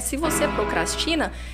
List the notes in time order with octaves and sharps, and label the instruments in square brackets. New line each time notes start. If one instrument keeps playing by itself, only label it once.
[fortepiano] A#1 C3 E3 [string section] G#3 E4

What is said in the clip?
Se você procrastina,